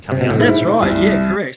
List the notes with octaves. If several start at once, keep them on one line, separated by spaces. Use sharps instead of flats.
C3
B2
A2
G#2 E4
C2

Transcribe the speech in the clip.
Coming up. That's right. Yeah, correct.